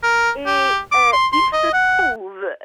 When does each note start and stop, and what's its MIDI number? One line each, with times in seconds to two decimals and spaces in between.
0.03 0.31 70
0.46 0.79 67
0.92 1.10 86
1.13 1.27 84
1.32 1.48 84
1.53 1.70 75
1.73 2.10 78